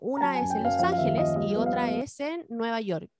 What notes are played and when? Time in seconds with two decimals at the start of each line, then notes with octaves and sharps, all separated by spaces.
0.17 A#5
0.21 F#3 A5
0.35 G#5
0.40 F#2
0.50 G5
0.60 F#2
0.65 F5
0.79 F3 F5
0.92 F5
0.98 D#2 E5
1.17 F3 D#5
1.36 G3 D#5
1.56 B3
1.66 F5
1.75 B3